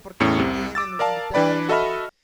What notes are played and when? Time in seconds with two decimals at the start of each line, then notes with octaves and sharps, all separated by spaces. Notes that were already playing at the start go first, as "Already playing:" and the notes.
0.20 E2 A2 C#4 C#7
0.39 C2 C3
0.75 D6 E6 A6
0.99 A#4 D5 F5 A5
1.34 E3 D4 B4 D5 B5
1.69 F#4 A4 D#5 E5 B5 F6